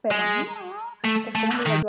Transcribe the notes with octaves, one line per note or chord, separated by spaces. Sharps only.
G#3
A3
A3
D#3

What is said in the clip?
perro no, es como le digo yo